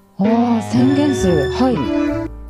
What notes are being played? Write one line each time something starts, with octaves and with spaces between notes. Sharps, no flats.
G#2 B3 A#4
B2 C4 F#4 A6
D4 E4 B4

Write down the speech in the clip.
ああ、宣言する。はい。うん